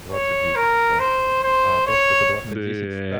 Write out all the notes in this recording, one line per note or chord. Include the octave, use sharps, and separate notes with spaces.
C#5
A#4
C5
C5
C#5